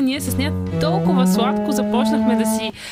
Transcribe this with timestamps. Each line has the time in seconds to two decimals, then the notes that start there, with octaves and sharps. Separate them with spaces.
0.15 F#2
0.74 E3
1.05 F#3
1.34 G#3
1.95 A3